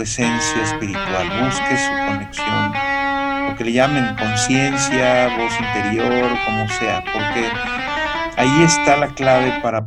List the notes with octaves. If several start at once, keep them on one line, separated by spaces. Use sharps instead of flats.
D#3
G3
F#3
F3
G3
G3
C#4
D4
C#4
C4
B3
C4
C#4
D#4
C#4
C4
B3
A#3
A#3
B3
C4
C4
C#4
G4
F#4
G4
D4
C4
A#3
B3
B3
C4
D4
D#4
D4
E4
D4
C4
C#4
D4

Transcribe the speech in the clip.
esencia espiritual, busque su conexión lo que le llamen conciencia, voz interior, como sea, porque ahí está la clave para